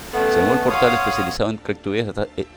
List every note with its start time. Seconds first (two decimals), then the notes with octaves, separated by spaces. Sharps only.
0.13 A3 B3 C#4 A4
0.70 C#5 F5 F#5 C6 D#6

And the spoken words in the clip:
Según el portal especializado en